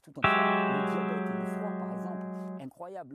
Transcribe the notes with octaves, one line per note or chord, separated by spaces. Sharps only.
F#3 G#3 G4 C#5 E5